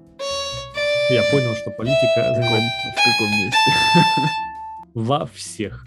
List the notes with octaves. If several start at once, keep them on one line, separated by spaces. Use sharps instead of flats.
C#5
D5
E5
G5
G#5
A5